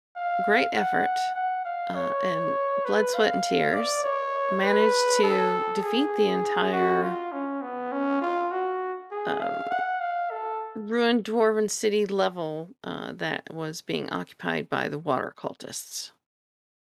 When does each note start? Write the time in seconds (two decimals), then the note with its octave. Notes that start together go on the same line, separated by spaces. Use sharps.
0.16 F5
0.76 F#5
1.36 F#5
1.65 F5
1.95 C#5
2.85 B4
3.15 F5
3.74 D5
4.04 C#5
4.64 B4
5.23 A4
5.83 G#4
6.73 F#4
7.02 F4
7.32 C#4
7.62 B3
7.92 C#4
8.21 F4
8.51 F#4
9.11 G#4
9.41 F5
9.71 F#5
10.01 F5
10.31 A4